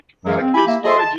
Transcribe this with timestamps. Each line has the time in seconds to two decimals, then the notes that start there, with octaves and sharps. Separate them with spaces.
0.25 F#2 E3 F#3 G#3 G#4 F5
0.41 C4
0.54 E4 G4 G#5 B5
0.67 A#3 E5
0.84 G#4 A4 D#5 E5 C6
1.00 A5